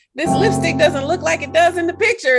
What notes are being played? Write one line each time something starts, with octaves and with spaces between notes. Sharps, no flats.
F#2 C#3 F#3 A3 C4 G5